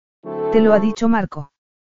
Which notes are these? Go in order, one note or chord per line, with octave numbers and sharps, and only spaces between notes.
D3 F#3 A3 C4 E4 A4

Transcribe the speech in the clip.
¿Te lo ha dicho Marco?